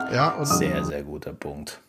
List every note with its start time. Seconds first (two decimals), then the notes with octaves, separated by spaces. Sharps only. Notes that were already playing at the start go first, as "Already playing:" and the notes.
Already playing: F6
0.19 D6
0.50 F2 D3 G3 D#6